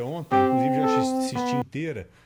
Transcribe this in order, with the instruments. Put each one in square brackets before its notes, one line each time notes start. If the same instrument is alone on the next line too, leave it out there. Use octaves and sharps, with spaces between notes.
[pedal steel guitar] C4 [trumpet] G4
[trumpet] A4
[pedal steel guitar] B3